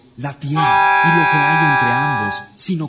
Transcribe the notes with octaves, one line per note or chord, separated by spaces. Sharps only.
G3 G5 G#5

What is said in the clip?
la tierra y lo que hay entre ambos, sino